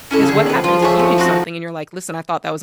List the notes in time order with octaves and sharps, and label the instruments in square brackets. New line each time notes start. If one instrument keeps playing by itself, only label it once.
[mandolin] C#4 E4 A4
[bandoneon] C#3
[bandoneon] D3 [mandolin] G#4
[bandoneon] D#3
[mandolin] D5
[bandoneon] F3 [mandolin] B4
[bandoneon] F3 [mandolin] F4
[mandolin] G#4 C#5 E5
A3
C4 D#4 F#4